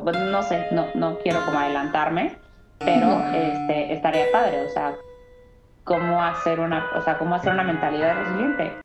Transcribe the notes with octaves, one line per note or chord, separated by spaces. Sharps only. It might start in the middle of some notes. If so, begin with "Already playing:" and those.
F5
G#4 D#5
F4
D3
B4
C5 E5
D5 D#6
B4 D#5 B5 F#6
C#3 F#5
F#4 G#4
D#4 B4 C5 D5 F5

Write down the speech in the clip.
no sé, no, no quiero como adelantarme, pero este, estaría padre, o sea, cómo hacer una, o sea, cómo hacer una mentalidad resiliente,